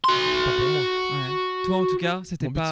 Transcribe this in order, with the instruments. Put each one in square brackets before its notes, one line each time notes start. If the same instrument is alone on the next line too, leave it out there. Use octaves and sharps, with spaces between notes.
[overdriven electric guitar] F#4 C6